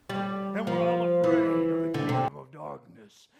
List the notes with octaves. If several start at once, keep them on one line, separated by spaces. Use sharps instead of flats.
G3
F3
E3
D3
C3